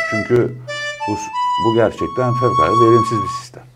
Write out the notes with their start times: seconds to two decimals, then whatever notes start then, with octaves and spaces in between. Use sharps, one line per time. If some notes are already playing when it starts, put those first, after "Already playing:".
Already playing: E5
0.67 D5
1.00 A5
1.33 B5
1.98 C#6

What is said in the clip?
Çünkü bu bu gerçekten fevkalade verimsiz bir sistem.